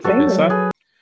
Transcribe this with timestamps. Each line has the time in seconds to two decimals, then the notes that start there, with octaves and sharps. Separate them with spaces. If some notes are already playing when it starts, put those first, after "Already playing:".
0.04 F#3 F#4 A4
0.50 G#4 B4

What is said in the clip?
para pensar? Dúvida.